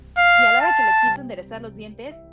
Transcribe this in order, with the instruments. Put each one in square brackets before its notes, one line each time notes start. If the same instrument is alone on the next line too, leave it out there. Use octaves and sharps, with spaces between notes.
[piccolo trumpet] F5
A5